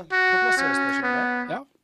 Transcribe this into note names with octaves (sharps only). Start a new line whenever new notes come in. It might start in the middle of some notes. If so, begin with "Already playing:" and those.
F#4
C#4
B3